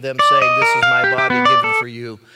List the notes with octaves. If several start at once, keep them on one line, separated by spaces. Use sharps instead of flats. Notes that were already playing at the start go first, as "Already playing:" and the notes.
D5
D#5
A#4
F5
G4
G4
B3
D5
A4